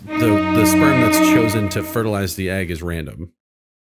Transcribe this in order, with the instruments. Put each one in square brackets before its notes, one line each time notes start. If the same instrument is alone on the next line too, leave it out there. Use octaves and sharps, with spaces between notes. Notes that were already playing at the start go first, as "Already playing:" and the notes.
[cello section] F#2 D#4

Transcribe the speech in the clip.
the the sperm that's chosen to fertilize the egg is random.